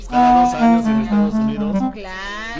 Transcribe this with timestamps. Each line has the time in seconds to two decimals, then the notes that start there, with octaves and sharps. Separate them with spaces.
0.12 B3
0.61 A#3
0.85 A3
1.08 G#3
1.33 A3
1.57 G#3
1.73 G3
1.80 C4